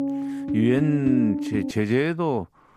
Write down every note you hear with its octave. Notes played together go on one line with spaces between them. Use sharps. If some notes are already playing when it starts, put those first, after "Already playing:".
Already playing: C#4
D4
C#4
D4
C4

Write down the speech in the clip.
유엔 제재에도